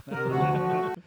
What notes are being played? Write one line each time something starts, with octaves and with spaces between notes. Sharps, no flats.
C3 A#4
D2 F#4
F3
A3